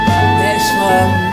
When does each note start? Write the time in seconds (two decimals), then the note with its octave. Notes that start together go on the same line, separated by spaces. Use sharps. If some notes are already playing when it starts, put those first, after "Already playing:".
Already playing: E3 G#3 B3
0.09 F5
0.17 E3 G#3 B3 E4 F#5
0.89 A2 F#3 B3 F#5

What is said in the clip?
que son